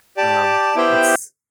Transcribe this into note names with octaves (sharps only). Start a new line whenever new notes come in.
G4 D5 A5
B3 E4 G4 C5 G5